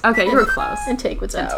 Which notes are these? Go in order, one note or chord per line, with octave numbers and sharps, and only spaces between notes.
B6
B5
E6
G6
G#5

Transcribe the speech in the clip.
Okay, you were close. And take what's and ours.